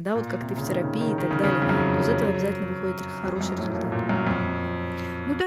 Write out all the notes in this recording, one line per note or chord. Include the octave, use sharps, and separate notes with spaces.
A#2
C3
C#3
D#3
C#3
D#3
D#3
C#3
C#3
F2
F#2
F2
F#2
A2
A#2
A#2
F#2
F2